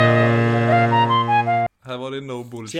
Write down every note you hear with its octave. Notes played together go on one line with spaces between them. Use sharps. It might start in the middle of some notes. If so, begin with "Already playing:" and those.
Already playing: A#2 D#5
D#5
F5
A#5
C6
G#5
F5